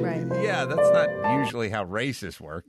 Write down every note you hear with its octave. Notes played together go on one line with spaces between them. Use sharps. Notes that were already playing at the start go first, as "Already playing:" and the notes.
Already playing: C3 F3 A3 E4 B4
C5
D5
A5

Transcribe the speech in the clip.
Right. Yeah, that's not usually how racists work.